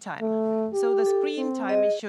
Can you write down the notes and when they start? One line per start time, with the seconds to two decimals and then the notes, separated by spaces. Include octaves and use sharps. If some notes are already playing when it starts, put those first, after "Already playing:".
0.21 A3
0.73 G4
1.06 A4
1.37 C4
1.69 G#4 D#5